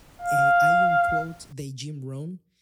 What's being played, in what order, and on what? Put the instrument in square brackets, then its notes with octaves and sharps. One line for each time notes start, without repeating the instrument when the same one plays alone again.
[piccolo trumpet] F5